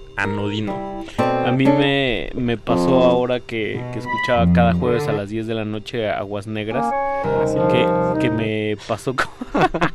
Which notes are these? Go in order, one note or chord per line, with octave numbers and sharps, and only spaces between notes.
A#4
G3 E4
B2 C4 A4 C5 D5
C#4 D4 A4
F2
B2
B5
F2
D3
A#3 C#4
C#5
D#2 C3 G3 A#4
F3
D#4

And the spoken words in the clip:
anodino. A mí me, me pasó ahora que, que, escuchaba cada jueves a las 10 de la noche Aguas Negras. Ah, sí lo que, que me pasó como,